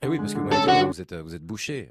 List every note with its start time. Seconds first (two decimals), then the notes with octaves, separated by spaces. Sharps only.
0.03 D3
0.19 G#3
0.35 D3
0.52 C#4 A4
0.68 D3 F#4